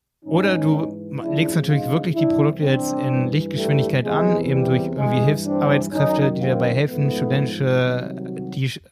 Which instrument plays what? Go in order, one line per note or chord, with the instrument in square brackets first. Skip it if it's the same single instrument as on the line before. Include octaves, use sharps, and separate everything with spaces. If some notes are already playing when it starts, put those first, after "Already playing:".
[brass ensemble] G#2 E3 C#4 D#4
D2 C#3 F3 D4 E4
D#4 F4
C2 C3 E3 D4 E4
C4 D4
G2 E3
G3 A3
E2 C3 E3 G#3
G3
G2 E3 G#3
C4 D4
F#2 D#3 F#3 C#4 D#4
A#3 C4
G#2 F3 A3 B3
C2 C3 D#3 F#3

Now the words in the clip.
oder du legst natürlich wirklich die Produkte jetzt in Lichtgeschwindigkeit an, eben durch irgendwie Hilfsarbeitskräfte, die dabei helfen, studentische, die